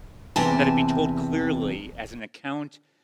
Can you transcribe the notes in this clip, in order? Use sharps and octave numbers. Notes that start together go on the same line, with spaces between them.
E2 C3 C4 G#5 A5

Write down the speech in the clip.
and that it be told clearly as an account